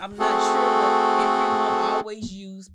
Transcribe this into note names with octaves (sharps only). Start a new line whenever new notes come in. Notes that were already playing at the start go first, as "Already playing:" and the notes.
A3 C4 F#4 G#4 A4